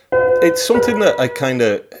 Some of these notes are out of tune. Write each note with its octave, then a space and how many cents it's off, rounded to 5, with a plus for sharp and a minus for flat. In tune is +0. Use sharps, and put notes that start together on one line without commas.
B4 +45
B4 -40